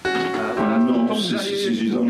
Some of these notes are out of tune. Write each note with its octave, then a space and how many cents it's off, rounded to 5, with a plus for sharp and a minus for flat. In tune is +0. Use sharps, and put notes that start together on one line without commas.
C#4 +0 F#4 +0
E4 +0 G4 +0 C5 +45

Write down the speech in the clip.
Euh, voilà. Non, si, allez, si, si j'ai